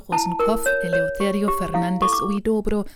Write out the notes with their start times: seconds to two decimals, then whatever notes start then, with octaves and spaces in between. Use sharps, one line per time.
0.12 E4 A5
0.40 A#4
0.66 C#5
0.93 C#5
1.20 G4
1.48 G4
1.74 E4 F5
2.02 A4 C#6
2.13 D6